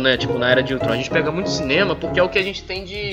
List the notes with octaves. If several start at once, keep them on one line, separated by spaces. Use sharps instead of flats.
E1 D2 C#3 F4
A#4
D5
E1 D2 C#3 D#5
E1 D2 C#3 E5
D2 C#3 F3 D#5
D2 C#3 F3 D#5
D#5
D2 C#3 F3
D2 C#3 F3 E5
E5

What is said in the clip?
né? Tipo, na era de Ultron. A gente pega muito cinema porque é o que a gente tem de.